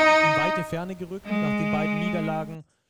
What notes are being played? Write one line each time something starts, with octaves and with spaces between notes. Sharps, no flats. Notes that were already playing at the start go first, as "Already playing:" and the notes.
Already playing: D#4
G#3